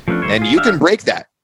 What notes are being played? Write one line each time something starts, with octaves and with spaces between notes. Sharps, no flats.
F3 A3 B3 C#4 D4
D#3 G3 A3 C5 C#5
F4 G#4
D4 D#4 G4 E5 F5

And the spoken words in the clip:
And you can break that.